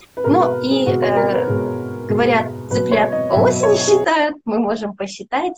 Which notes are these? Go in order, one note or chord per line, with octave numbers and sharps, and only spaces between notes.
B4
B2 G#3 A#4
B4
G#4
B2 G#3 F#4
C#5
A#4
B4
B2 G#3
B2 G#3
B2 F#3 B4
C#5
D#5
B2 F#3 E5
C#5
G#4